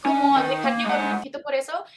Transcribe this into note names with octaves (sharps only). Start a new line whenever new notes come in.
C#4
D#3
A#3
G#3 F#5